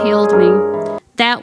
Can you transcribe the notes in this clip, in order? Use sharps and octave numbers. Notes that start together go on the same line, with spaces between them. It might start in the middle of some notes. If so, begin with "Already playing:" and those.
Already playing: G2 G#3 A#4 C#5
G#4
G2 A#4
E3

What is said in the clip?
healed me. That